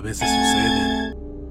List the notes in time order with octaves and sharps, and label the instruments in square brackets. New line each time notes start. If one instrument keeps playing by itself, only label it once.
[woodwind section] A3 C4 [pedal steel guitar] F#5 G#5 [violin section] A5 G#6 A6